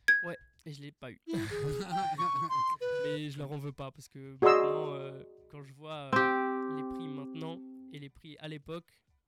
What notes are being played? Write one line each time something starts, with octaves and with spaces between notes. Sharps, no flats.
G#6
E4
G#4
G5
C#6
C6
B4
F#4 G#4 D5 D#5 C6 E6
C4 G4